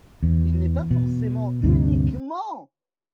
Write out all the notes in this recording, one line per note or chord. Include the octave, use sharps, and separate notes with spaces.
E2
B2
D2 G2 C3